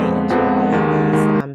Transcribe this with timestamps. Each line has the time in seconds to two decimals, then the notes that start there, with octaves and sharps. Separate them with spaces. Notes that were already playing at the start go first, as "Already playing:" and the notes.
Already playing: F2 F3 G#3 B3
0.30 F2 F3 G#3 B3 F#5
0.72 D#2 D#3 G#3
1.13 D#2 D#3 G#3